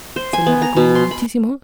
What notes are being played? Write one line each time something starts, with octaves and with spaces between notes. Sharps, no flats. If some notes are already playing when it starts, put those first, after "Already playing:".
C5
G#5
B3
A#5
B2
C6
B5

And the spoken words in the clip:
se las recomiendo muchísimo.